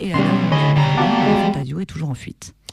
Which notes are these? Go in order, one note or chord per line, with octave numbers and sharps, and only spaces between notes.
B1 G3 C#4 C6
A2 D3 C#5 D#5 G#5 B5
G3 A#5
B3 F#4 F5 F#5 A5 D6
G#3